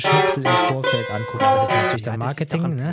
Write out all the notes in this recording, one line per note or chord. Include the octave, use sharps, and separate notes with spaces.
F#3 G3 G#4
G#2 F3 E4
B4 C5
C4
B2 F3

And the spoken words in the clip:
Schnipsel im Vorfeld angucken. Aber das ist natürlich ja, dann Marketing, ne?